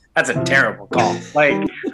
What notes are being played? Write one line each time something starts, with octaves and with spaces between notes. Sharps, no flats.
E2 C3 F3
A#2 F3 A3 C4
D#3 G3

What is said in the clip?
that's a terrible call. Like,